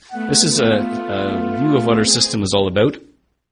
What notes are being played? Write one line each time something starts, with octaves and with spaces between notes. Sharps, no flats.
A3 B3 F#5
F4
C4 G#4